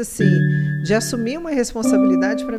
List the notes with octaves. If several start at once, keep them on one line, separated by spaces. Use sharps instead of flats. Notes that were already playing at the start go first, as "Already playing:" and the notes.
D3 F#3 G#6 A6
C4 D5 D6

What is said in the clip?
assim, de assumir uma responsabilidade para